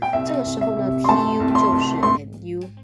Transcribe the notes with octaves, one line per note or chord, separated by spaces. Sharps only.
G5
C2 E5
C2
E5
C3
C6
A3 A5
C2
C6
C2
A3 C6